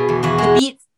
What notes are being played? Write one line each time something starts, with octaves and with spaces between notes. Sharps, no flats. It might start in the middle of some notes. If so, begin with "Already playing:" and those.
Already playing: B2 G#4
E2
E2 F#4
G#3